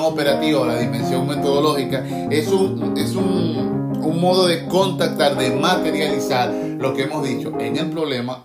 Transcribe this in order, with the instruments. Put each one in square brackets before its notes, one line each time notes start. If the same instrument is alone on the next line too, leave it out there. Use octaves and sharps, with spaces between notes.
[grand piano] D#3
A#3 D#4
D#3
A#3 D#4
C#3
F3 C4 F4
C#3
F3 C4 F4
C#3
F3 C4 F4
C#3
F3 C4 F4
A#2
G#3 C#4 G4
A#2
G#3 C#4 G4
A#2
G#3 C#4 G4
A#2
G#3 C#4 G4
C#3
G#3 C4
C#3
G#3 C4
C#3
G#3 C4
C#3
G#3 C4
G3
C4 D#4 G#4
G3
C4 D#4 G#4
G3
C4 D#4 G#4
G3
C4 D#4 G#4
D#3
A#3 C#4 F4 G#4
D#3
A#3 C#4 F4 G#4
D#3
A#3 C#4 F4 G#4
D#3